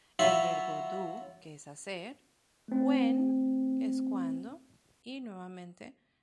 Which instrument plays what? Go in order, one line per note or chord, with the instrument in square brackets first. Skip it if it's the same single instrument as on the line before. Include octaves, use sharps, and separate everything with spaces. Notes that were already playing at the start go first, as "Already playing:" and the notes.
[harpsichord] F#3 E4 F4 E5
[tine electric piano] A3 C4